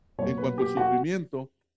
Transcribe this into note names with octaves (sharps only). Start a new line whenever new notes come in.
B2 F#3 A#3 C#5
B4
G4
F#4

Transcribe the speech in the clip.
en cuanto al sufrimiento.